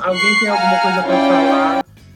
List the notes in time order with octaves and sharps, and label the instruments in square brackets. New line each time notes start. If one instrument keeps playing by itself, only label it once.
[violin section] C#6 F#6 C7
F5 F#5 G#5 A#5 F6
C#4 E4 F4 C#5 D5 G5